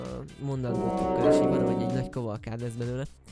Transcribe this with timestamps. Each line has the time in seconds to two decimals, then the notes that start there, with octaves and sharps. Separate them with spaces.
0.69 C2 F#3
1.23 D4 A4 D#5